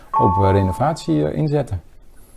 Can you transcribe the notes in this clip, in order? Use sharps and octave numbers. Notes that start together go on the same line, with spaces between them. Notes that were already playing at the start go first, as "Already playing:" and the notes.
A5 C#6